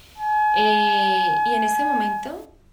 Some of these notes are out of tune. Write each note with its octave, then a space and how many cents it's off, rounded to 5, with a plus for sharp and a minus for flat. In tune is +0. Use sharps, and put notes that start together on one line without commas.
G#5 +35